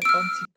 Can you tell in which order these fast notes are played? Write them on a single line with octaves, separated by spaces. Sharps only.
D7 E6 F6